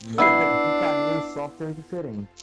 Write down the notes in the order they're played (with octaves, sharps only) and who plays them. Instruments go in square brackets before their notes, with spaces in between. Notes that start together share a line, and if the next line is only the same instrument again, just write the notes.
[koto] B3 E4 [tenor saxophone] D4 [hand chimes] E6 C7